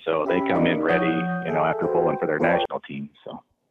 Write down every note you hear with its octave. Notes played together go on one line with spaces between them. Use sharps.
C#4 G4 E5 B5
D#4 F4 A#4 D5 D#5
F3 C#5 F#5 D#6 G6
G#4 A4 E5
F#4 B4 C5 G5
F4 A4 B4 C#5 D5 G5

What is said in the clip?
So they come in ready you know after bowling for their national team so.